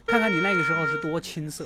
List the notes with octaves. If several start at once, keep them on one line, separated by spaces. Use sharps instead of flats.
A#4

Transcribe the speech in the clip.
看看你那个时候是多青涩。